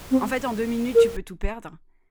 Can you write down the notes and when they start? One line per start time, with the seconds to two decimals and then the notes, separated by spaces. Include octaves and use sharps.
0.11 C4
0.95 A#4